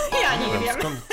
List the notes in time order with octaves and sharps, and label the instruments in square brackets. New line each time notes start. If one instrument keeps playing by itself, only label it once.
[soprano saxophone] F4 [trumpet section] G#4 C#5 D5 [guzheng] G#5 [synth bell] B5